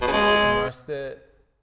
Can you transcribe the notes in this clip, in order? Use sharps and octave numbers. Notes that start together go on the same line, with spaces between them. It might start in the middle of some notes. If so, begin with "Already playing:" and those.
B2
C#3
G#3